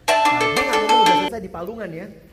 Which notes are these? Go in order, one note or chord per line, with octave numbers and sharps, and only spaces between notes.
D4 E5 A5
D4
A4
D4
A4
A4
D4